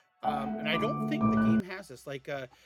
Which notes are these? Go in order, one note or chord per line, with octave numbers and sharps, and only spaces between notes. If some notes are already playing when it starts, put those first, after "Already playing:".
A3 F#5
A3
D3 D6
A3
A2 D6
F#6
A2